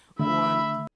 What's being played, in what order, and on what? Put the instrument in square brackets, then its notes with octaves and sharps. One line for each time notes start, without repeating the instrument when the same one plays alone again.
[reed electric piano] D3 [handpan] A3 [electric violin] E5 B5